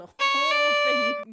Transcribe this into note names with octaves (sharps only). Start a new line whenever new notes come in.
C#5
D5